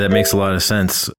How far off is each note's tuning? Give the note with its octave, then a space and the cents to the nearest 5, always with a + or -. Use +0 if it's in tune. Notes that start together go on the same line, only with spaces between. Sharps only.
G4 +0 A#4 -5 E5 +0